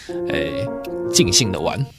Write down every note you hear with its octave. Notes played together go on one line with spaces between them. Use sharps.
F3
C#4
C#4
A#3
F3
A#2
A#3
A#3
A#3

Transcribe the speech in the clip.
诶尽兴的玩。